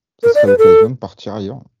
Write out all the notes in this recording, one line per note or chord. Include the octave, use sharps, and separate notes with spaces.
A#4
D5
B4
A4